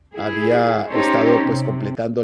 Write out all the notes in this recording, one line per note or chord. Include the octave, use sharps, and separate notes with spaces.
E4 G#4
C#4 D#4 G4 A4 C5 C#5
C3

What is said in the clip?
había estado pues completando